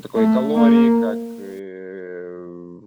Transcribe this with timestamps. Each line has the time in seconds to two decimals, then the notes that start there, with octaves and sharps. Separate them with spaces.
0.16 A3
0.55 A#3